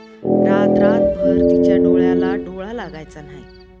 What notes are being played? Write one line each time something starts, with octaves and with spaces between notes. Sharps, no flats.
E1 D5
F2